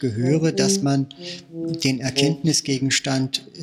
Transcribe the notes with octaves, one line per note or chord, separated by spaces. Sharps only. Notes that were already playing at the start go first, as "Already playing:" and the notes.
F3
G3
F3
E3
C#3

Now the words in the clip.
gehöre, dass man den Erkenntnisgegenstand